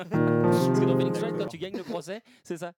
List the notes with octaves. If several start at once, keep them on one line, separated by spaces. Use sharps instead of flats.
A#2 D#3
F3
C3
G#3